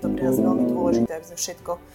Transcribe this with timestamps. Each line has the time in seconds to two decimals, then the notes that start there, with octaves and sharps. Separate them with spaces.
0.02 G#1
0.21 C3
0.37 A2
0.57 B2
0.79 C#2
0.91 A#2